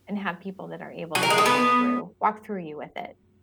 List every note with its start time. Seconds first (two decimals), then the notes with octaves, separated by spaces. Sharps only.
1.15 F#3
1.23 A#4
1.30 G#3
1.38 A4
1.46 B3